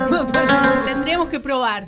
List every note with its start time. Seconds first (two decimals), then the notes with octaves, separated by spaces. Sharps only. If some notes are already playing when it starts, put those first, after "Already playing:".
Already playing: C4
0.34 C4
0.49 C#4
0.64 C4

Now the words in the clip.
más parecido. Tendríamos que probar.